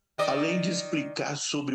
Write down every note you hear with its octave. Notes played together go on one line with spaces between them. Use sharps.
D#3 D5 D#5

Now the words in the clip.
além de explicar sobre